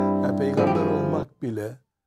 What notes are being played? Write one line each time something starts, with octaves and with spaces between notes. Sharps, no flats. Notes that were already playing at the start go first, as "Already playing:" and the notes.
Already playing: G2 G3 C4 E4
G2 F3 C4 E4 G#4
G4
G#4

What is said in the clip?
Yani peygamber olmak bile